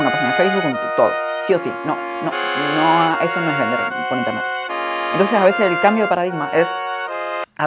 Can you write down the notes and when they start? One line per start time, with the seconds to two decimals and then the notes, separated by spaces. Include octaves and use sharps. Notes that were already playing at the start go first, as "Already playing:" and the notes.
Already playing: F4 G#4 D#5 F#5
0.70 F4 A#4 D#5 F#5
1.49 A#3 C#4 F4
2.30 C4 F4 G#4 C#5 F#5
3.09 F#4 A#4 C#5 F5
3.89 F#4 C5 F#5
4.68 A#3 C#4 F4 G#4 D#5
5.47 A#3 F4 C5 F5
6.27 F#4 A#4 C#5 F#5
7.07 F4 G#4 C5 D#5